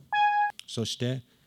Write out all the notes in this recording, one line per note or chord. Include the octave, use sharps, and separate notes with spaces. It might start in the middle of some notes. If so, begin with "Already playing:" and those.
G#5